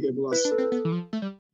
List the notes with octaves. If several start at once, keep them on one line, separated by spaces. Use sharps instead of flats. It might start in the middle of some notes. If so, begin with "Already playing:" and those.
E4 B4
D4
A4
C4
B3
E3
F3
A3
G3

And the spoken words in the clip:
regulações.